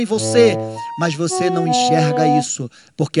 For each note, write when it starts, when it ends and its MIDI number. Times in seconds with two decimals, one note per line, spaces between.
0.15 0.76 45
0.76 1.14 82
1.31 1.64 66
1.65 2.39 59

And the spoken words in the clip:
em você, mas você não enxerga isso, porque